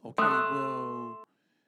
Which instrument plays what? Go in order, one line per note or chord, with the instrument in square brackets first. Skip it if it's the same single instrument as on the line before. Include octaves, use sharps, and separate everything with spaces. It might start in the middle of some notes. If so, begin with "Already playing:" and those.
[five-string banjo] A3 [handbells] C6 [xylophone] D#6 E6 F#6